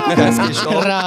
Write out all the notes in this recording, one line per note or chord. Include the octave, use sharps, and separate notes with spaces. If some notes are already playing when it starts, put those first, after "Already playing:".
Already playing: F4
A#2